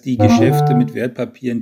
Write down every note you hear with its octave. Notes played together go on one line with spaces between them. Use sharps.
G#2
A#3
A2
D3